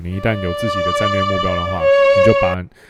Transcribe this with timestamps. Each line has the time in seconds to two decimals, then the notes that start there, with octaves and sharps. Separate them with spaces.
0.16 D5
1.79 C#5